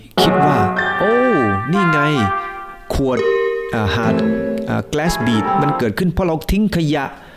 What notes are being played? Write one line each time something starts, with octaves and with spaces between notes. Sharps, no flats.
B1 F#4 G#4
G4 G6 A6
F4
G4
G4 A#4
E3 A3 C4
C#5
A3 E4 F#4 G#4
C#4 G#4 A4
D4 A4 A#4
G3 C4
F3